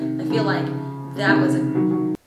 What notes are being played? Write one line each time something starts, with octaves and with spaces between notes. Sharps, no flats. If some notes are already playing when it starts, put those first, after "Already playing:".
Already playing: C3 D#3
D#3
C#3 F3
C#3
C3 D#3
D#3 F#3
D#3 F#3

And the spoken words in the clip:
I feel like that was a